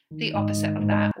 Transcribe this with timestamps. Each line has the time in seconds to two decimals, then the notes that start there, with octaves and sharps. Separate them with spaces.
0.11 D#3
0.33 G#2 D#5
0.56 D#3
0.79 G#2
0.92 D#5